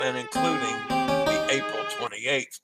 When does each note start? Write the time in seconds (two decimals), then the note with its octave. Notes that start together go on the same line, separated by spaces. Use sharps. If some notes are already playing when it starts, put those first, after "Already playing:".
Already playing: A4
0.35 C4 G#4
0.90 C4 G4
1.08 C#4
1.26 D#4
1.45 G#4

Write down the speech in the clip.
and including the April 28th,